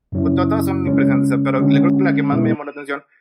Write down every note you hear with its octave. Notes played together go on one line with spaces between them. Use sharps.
F#2 C#3 F#3 C#4 E4
C#3 G#3 C#4
D3 G#3 C#4 F#4
B2 G#3 B3 E4